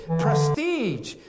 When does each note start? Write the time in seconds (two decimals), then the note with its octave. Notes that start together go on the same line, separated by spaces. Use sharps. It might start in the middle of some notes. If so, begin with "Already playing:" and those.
0.08 E3
0.23 D3